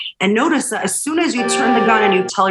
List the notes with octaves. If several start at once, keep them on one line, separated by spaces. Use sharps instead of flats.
A#2 F3 A#3 G4 D5 G5